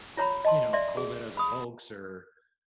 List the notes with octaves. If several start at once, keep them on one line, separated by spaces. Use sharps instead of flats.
F4 C#5 A#5 B5
D#5 A5 C6
D5 E5 C6
G#4
B5 D#6